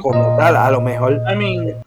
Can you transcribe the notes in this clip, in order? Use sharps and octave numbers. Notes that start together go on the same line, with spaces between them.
A#2 D#5